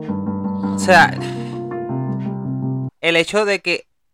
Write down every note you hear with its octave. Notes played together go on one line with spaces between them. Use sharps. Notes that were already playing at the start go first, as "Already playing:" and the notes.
Already playing: D#3 A3
G2
G2
G2
G2
G2
C3
F4
A#3
F4
F4
C3
G3
G3
C3
C3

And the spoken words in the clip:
o sea, el hecho de que